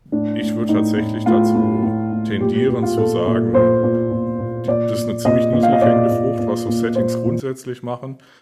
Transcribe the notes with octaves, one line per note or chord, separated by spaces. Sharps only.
A2 D4
A2
A2 D#4
A2
A2 F4
A2
A2
A2
A#2 G4
G4
A#2 G4
F4
A#2 A4
A#2
A#2 C5
A#2
A#2
A#2
A#2 D5
A#2
A#2 D#5
A#2
F5
D#5
A#2 D5
A#2
A#2
A#2
A#2 C5
A#2